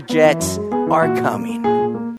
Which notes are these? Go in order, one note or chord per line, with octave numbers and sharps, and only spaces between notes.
B3
E3
F#2
G#3
B3 G#4
E3
A#2 F#4
A#2
A#3
A#3
A#2 G#4
A#2
A#3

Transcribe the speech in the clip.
jets are coming.